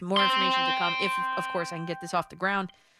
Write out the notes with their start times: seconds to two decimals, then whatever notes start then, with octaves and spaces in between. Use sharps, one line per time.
0.17 G5 C6